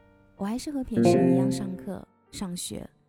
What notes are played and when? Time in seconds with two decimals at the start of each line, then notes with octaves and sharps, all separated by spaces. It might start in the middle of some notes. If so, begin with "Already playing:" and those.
0.97 A#2
1.05 F3
1.14 C3